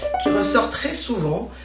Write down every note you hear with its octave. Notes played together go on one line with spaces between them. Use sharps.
D5
F#5
D4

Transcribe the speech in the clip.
qui ressort très souvent